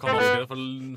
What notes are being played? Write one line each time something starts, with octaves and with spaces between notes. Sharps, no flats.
C4
A4
B3